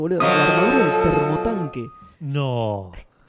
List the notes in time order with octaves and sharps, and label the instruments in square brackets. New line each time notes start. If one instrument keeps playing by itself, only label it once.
[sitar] B2 F3 F#3 [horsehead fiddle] A4 [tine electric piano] D#6